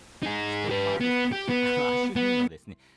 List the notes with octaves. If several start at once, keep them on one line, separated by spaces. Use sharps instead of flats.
D#4 G#4
G4 B4
B3
G4
B3
B3